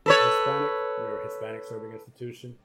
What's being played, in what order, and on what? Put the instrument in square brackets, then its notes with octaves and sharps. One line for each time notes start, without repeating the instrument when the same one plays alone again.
[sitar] A4 B4 C#5